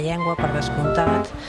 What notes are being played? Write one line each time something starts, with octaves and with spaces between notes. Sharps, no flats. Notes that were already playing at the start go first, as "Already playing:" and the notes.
C6
C2 A#2 F#5
G4 D#5 E5 F6
F#2 G#3 A3 C4 E5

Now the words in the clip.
llengua, per descomptat,